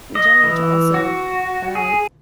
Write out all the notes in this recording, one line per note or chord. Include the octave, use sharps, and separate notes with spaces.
D#5
E3
F#4
G#4